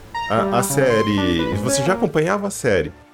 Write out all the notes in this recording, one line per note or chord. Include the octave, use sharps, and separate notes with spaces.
A#5
G3
C#3
C6
D4
B4
G#2
C#4
A#3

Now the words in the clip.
a, a série. Se você já acompanhava a série,